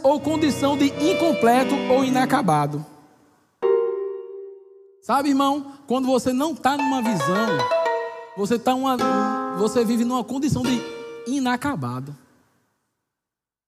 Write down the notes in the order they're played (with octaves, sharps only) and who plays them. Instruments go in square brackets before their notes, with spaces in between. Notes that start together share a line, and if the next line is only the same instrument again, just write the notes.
[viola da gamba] F#2 B2 D#4
E3 D5
G3 B3 D#4
D3 C#4
[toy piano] F#4 G4 G5 [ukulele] A#4
[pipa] A5
C3
C#5
A#4
B4
B5
E5
A#4
[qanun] C4 G#4
A#4 D5 D6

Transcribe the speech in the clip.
ou condição de incompleto ou inacabado. Sabe, irmão, quando você não está numa visão, você, tá uma, você vive numa condição de inacabado.